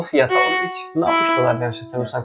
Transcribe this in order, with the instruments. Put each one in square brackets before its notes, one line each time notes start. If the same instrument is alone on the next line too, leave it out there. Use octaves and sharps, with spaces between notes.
[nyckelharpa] F#4
E4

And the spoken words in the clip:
fiyata o ilk çıktığında 60 dolar yanlış hatırlamıyorsam